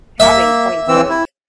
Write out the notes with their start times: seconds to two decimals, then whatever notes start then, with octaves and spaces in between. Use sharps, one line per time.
0.20 A#3 E5
0.88 E3 C4 E6
1.10 E4